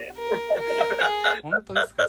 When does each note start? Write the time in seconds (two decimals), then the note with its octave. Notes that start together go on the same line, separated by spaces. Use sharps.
0.17 A#4
0.59 A#4
1.01 G#4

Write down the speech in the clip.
本当ですか？